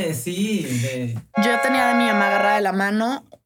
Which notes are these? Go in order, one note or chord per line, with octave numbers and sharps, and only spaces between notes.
C#5 F5 G#5